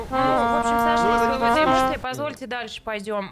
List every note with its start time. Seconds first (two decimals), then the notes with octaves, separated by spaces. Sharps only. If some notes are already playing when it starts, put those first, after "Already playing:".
0.12 C4
0.38 A#3
0.63 A#3
1.41 A#3
1.55 D#4
1.66 C4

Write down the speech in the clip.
а, ну, в общем, сошлись это не вы в этой случай. мысли, позвольте дальше пойдем.